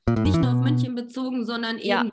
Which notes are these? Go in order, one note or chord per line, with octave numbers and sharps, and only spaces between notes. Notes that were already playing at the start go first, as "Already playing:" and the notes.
A#2
A2
F#2
E3
B2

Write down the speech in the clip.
nicht nur auf München bezogen, sondern eben, ja.